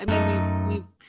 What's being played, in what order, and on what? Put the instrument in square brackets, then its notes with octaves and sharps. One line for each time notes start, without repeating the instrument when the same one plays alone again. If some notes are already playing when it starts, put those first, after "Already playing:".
[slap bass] F#2 [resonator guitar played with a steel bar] A3 D#4